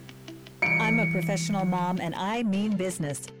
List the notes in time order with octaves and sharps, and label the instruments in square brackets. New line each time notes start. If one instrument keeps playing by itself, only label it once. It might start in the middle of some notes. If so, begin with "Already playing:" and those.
[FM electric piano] E3 G3 [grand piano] C#7 D7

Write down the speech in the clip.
I'm a professional mom and I mean business.